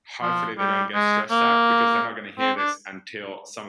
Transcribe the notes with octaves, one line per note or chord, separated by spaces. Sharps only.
F3
G3
G#3
A#3
C4
D4